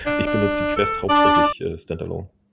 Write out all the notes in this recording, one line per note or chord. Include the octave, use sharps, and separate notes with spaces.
D4
D4
A4
D4 D5